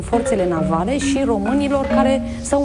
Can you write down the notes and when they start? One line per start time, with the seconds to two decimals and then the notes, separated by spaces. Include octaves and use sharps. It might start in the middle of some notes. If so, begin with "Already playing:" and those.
Already playing: D#3
0.13 C4 C#5
0.26 C5
0.39 C#5
0.57 F#3
1.01 C#4
1.46 G#3
1.84 C#5
1.90 A#3 D#5